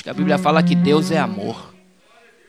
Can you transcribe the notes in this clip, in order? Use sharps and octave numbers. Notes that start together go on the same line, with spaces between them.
F#3
F3
F#3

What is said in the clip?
que a Bíblia fala que Deus é amor.